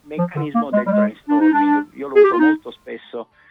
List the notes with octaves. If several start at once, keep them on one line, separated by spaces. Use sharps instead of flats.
F3
D3
A#3
G#3
G3
G#3
D4
D#4
D4
G#4
G4
F4
D#4